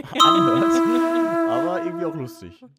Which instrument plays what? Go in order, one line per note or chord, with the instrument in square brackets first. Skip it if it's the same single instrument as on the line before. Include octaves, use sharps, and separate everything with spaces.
[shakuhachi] E4 [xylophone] C6 D#6 E6